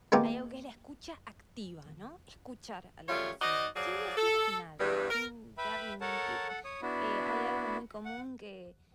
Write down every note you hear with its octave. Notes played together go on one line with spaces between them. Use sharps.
G#3 A#3 B3 F4 G4
F#2 C#3 G3 A3 F4 C#5
D#4 F#4 C5 D5 D#5
F3 F#3 G#4 D5
A4
E2 G2
A#4
B4 E5 G5 B5
A4 A#4 C#5 F#5 A5
A4 F#5
C#5 D#6
B3 D4 E4 F#4
F#5